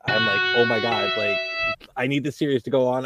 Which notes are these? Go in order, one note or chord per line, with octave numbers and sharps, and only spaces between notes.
F#4
E5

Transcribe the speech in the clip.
I'm like, oh my god, like I need this series to go on.